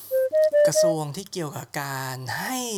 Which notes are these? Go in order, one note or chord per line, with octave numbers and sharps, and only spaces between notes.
C5
D#5
D5
D#5